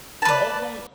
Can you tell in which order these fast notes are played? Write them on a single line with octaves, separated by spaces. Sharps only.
A5 B4 D5